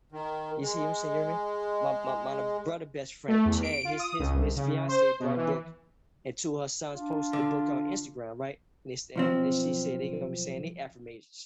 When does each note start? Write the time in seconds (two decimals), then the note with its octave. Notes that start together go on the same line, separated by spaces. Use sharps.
0.12 D#3
0.62 G#3
3.28 A3
3.45 E2
3.63 D7
3.85 F4
3.99 D#6
4.19 C#2
4.34 C2
4.56 C#3
4.88 C5
5.20 B2
5.36 E3
6.94 D4 F4
7.33 D3
9.16 B1 F3 C4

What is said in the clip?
You see I'm saying, you hear me? My, my my brother best friend, Chad, his his his fiance brought book and two of her sons posted the book on Instagram, right? And, they, and she said they're gonna be saying they affirmations.